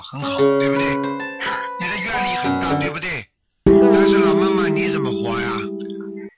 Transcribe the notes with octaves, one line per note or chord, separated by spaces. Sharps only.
C#4
C#3
B4
C5
A5
B4
A5
B3
F#2
D3
G3 G#3 E4 G4 G#4